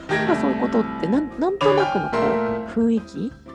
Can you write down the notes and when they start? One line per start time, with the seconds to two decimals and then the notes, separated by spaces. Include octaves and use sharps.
0.09 D#3 A3 G4 G#6 A#6 D7
0.27 C2 A3
1.61 D3 C#5 B5 D6 F7
1.77 G5 G#5 F6
2.13 A#2 A3 A#4 E5 C6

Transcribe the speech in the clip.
なんかそういうことってなんなんとなくのこう雰囲気